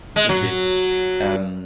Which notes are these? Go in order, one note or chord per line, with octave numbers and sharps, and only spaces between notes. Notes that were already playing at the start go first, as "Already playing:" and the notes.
G#3
F#3